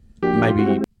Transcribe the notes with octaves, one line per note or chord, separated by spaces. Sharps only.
F3 A#3 D4 F#4 G4
F4
G#3 C4 E4 F#4 G4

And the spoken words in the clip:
maybe